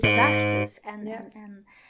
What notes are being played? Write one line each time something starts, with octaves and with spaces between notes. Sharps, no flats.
G#2